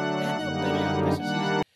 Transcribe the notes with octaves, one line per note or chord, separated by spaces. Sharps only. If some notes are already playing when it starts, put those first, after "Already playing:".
Already playing: D3 F#3 A3 D4 F#5
F#2 D3 G3 A#3 D#4
D#3 G3 A#3 D4 F#5